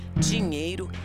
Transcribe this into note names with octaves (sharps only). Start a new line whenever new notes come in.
D#3 F#3 G3 A3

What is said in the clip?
dinheiro